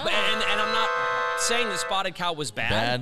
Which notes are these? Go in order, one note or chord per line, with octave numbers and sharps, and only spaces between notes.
B4 C5 E5 A5 C#6 D#6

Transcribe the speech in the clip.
But- and and I'm not saying the Spotted Cow was bad.